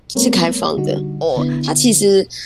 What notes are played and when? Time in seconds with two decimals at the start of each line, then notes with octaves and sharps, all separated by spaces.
0.15 G3 A3 B3 C4 A#4 C#5
0.77 D3 G3 D#4 F#4
1.36 D3 B3 E4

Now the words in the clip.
是开放的哦。它其实